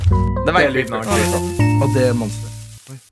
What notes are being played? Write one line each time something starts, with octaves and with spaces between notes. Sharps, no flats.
B1 G2 F#3 A#3 B5
C5
F2 F4 A5 E7
G#1 A2 D4 A#5 C#7 E7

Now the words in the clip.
Det var Det er lyden av en krise. Og det er monster.